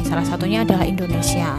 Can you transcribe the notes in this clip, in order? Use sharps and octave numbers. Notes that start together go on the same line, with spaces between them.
E3 C#4
E3
A#2 E3 C4 C#4 D5 G#5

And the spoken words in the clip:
Salah satunya adalah Indonesia.